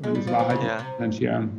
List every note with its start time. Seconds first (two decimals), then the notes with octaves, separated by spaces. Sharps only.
0.04 G#3
0.15 G3
0.27 F3
0.39 E3
0.50 C#3
0.79 C3